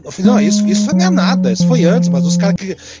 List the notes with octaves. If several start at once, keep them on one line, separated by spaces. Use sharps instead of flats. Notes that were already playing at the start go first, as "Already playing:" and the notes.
G#3
F#3
F3
E3
F3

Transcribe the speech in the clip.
não isso, isso não é nada, isso foi antes, mas os caras que.